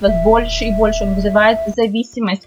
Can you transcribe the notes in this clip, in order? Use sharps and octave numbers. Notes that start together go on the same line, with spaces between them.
D#1 E5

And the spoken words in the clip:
вас больше и больше, он вызывает зависимость